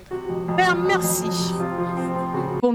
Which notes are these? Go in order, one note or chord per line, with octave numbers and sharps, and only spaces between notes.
C3 F#4
F2
F2
F#3
F2
F2
F2
C3
C4 F4
F3
C4
C4
C#3 F#4